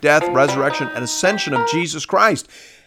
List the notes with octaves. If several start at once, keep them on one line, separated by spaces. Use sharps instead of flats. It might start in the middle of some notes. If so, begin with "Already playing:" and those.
F3
G3
D#4
G4
A#4